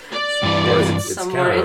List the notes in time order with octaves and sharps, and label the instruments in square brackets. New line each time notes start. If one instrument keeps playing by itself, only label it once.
[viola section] D5
[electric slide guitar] G2 E3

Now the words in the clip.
some, Yeah, it's, it's- it's some Canada, more right?